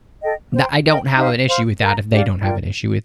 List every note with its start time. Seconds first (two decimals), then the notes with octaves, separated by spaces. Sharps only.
0.22 A4 D#5 G5
0.53 C5 G5 C6
0.85 A#4 D#5 G5
1.17 D#4 G4 C5 F5
1.48 C5 F5 C6
1.80 A#4 F5 A#5
2.11 D4 G4 D5 F5
2.42 F4 A#4 D5 G5